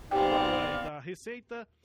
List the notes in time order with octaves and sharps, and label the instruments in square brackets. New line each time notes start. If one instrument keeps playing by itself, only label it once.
[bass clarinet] G#2 [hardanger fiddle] B3 C4 [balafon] G4 G5 [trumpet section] D5 F5